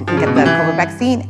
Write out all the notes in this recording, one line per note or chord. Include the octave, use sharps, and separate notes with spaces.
F3
C#3
B2
C3
E3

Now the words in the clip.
You can get the COVID vaccine